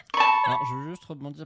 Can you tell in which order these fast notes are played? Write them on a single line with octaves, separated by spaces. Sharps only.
C#6 B5 A5